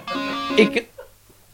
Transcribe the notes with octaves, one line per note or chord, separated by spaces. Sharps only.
A#3
G#3 C#4
A#3
G#3 C#4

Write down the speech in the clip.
Ik,